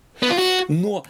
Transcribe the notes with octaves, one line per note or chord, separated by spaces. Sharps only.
B3
F4
F#4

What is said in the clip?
Но